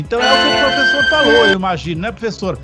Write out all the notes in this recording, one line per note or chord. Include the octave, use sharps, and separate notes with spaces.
A3 C4 F4 F#6
G6
D4 F#4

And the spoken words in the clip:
Então é o que o professor falou, eu imagino, né, professor?